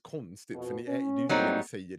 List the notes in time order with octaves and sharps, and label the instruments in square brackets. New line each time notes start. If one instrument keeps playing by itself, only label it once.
[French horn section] F2 B2
C#4
[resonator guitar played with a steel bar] F#3 G3 D#4 [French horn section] A3 A#3 C4